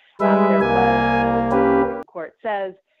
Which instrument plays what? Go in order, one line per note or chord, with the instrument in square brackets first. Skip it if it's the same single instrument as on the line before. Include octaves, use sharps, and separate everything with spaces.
[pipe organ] G3 B4 E5 [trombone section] G#3
[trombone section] C2 A#3 [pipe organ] G#5
[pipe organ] C#4 G4 B4